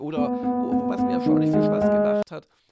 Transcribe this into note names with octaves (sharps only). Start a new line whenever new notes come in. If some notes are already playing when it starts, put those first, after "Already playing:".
B3
B3
B3
B3
D#3
G#3
G#3